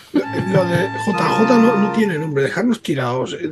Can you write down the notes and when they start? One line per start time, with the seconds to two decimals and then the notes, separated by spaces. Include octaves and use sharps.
0.23 A2 C#4 A5
1.14 C#3 G3 F4 A#4 D#6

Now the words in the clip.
Lo de JJ no, no tiene nombre, dejarnos tirados.